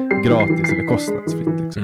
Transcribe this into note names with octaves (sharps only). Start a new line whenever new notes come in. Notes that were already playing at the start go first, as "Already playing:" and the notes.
Already playing: C4
G3 C7
E3
C7
E3
C7
E3 B6
D4
G#3
E3
E3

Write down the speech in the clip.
Gratis eller kostnadsfritt. Liksom.